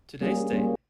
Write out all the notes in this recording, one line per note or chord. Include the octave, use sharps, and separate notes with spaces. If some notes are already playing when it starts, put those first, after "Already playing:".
G3 A#3 C#4 G#4
G3 A#3 C#4 G#4